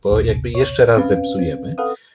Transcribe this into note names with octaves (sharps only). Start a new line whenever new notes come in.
A#1 D#2 A#2
C3
C#5
C4 C#4 B4 F5
C4
A4 B4 F5 F#5 D#6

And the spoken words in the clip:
Bo jakby jeszcze raz zepsujemy,